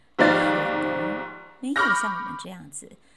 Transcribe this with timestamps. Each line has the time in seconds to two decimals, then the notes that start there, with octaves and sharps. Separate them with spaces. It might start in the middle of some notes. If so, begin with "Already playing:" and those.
0.19 D#2 G#2 F3 D5 F5 A6
1.76 B5 C#6 D6 F6 G6 A#6